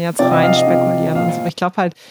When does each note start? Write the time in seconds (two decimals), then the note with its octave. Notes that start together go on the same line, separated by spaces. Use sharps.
0.19 C3 F3 D5
0.31 D#5
0.43 F5
0.56 D#5
0.67 C3 F3
1.15 A#2 F3 F5